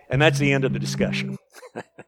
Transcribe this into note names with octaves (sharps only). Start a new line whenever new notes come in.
C#3
G3
G3
G3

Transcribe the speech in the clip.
And that's the end of the discussion.